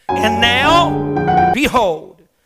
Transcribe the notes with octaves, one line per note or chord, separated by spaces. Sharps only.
F#2 G#5
G3
D3 G5
G#3
F3 G5
F#5
G5